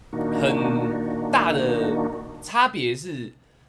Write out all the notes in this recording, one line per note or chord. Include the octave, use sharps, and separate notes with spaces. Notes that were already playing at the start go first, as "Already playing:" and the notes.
A#2 D#3 A#3 D4 D#4 F#4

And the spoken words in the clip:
很大的差别是，